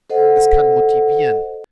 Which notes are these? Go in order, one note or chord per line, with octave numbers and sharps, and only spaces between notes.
A4 C5 D#5 F#5